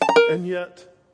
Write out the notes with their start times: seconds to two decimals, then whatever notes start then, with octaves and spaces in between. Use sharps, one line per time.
0.02 A5
0.09 A#5
0.16 A#4